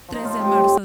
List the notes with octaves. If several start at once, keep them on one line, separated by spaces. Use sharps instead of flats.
F3
D#4
A2 F4
C4 G4
A2